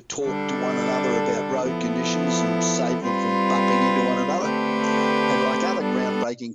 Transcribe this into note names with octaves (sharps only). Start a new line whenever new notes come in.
D3 G3 D4 A4
F3 B3 E4 A4
G3 C4 F4 B4
D3 A3 C4 G4 B4
G3 B3 D4 A4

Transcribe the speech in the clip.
talk to one another about road conditions and save them from bumping into one another. And like other groundbreaking